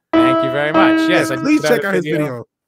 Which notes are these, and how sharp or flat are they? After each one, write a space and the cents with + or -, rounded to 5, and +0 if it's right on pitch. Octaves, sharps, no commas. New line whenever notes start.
E4 -10
E4 -45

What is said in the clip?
Thank you very much. Yes, yes please check out his video.